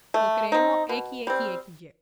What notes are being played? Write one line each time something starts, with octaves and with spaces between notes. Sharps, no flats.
A3
C4 D#4
B2
G3 C4